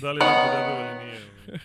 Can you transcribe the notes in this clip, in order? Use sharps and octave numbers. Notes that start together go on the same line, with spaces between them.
D#3 B3 C#5 F#5